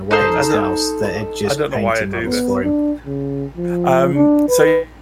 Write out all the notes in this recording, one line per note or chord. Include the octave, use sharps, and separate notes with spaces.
D#4 A4 C5
B3
D4
C#3
F3
D4
B4